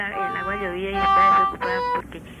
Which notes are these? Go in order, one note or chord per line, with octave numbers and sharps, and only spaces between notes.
G4
G4
B4